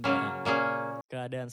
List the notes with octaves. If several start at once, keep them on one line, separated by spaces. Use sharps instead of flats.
C#3 F#3 A#3 C#4
A#2 A#3 C#4 G#4